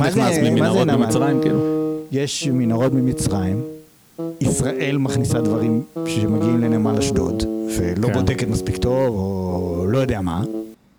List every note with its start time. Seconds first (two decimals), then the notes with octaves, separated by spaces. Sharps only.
0.20 F#2
0.35 G#2
0.50 C3
0.65 C3
0.87 C#3
1.09 D#3
2.41 E3
2.63 E3
2.86 D#3
4.18 E3
4.48 C#3
4.63 C3
5.07 C#3
5.29 D#3
5.95 E3
6.29 D#3
6.40 E3
6.62 D#3
6.84 C#3
6.99 C#3
7.14 C3
7.28 A2
8.17 F#2
9.50 C#3
10.38 A2
10.52 A2